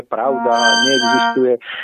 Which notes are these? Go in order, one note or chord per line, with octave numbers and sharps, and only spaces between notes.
A#3
G6
A#3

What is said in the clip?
je pravda a neexistuje